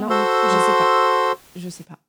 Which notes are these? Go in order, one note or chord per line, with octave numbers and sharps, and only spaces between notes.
F#4 A4 C5 C6 E6